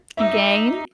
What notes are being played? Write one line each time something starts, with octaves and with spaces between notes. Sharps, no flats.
D#4 E5 D6 E6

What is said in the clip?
again.